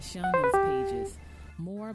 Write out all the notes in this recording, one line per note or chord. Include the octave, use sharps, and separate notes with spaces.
F#5
C5
B4
G4